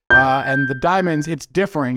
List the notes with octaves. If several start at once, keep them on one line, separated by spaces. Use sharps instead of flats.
G6